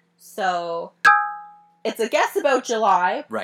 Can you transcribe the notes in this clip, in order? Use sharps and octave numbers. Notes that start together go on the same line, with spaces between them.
G#5 D#6 E6 G6 G#6